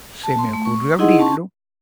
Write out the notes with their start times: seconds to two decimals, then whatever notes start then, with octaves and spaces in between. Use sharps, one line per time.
0.23 A5
0.39 C6
0.53 A3
0.65 C#6
0.99 D#4 E4 G#4 D#5 F#5 C6
1.19 C#4 A5 C6 C#6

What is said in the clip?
Se me ocurrió abrirlo